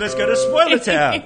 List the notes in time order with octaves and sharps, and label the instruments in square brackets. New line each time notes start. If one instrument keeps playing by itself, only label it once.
[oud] C3